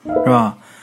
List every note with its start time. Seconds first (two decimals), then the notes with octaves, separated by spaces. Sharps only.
0.05 D#4
0.09 F5
0.12 E5
0.16 B4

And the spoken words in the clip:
是吧？